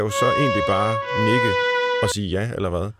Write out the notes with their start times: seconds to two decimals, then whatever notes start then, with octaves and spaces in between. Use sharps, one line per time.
0.12 C#5
1.05 B4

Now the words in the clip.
jo så egentlig bare nikke og sige ja, eller hvad?